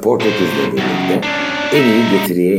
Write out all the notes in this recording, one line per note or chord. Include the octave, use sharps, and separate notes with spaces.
A2 C5
C#2 F#2
C#4 D4
D#4 E5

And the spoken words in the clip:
Portekiz'le birlikte en iyi getiriye